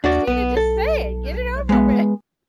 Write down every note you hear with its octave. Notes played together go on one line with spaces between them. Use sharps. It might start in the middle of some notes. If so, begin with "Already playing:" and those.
D#2 D4 F#4 D5
B1 B3
A4
G#3 B3